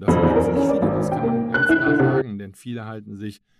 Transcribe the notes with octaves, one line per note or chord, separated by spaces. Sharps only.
F2
E2
A#4
C#4
D5
G#1
G5
A#3
F#6
E4
D3
C3